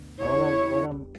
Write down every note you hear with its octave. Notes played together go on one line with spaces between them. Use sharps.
E4 C#5